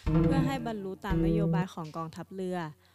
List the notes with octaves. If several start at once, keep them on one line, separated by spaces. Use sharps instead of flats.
D#3
E3
D#3
D3
E3